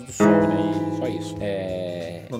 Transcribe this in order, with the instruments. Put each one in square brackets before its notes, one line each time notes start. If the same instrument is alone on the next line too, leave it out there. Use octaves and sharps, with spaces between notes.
[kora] G#2 E3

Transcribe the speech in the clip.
do sol, né? E só isso. É. Não